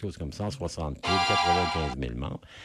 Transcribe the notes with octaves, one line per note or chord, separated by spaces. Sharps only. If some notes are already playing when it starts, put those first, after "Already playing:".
F5 G5 G#5 B5 D6 F6